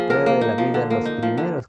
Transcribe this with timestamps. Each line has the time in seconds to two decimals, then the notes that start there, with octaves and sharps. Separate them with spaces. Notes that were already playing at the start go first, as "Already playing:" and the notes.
Already playing: F3 A#3 G#4
0.10 D3 A#4
0.26 A#3
0.41 D#4
0.58 F3
0.74 D3
0.90 A#3
1.05 D#4
1.23 F3
1.38 D3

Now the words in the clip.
prueba de la vida, los primeros